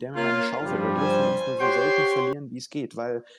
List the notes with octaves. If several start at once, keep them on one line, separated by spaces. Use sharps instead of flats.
A#3 C#4 F4
G2 F3 G3
C5 G#5
F#4 G4 C#5 G5 C6